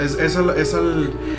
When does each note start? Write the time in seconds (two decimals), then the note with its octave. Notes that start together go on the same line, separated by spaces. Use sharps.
0.04 G#4
0.11 F#4
0.45 G#4
0.80 F#4
1.13 D#4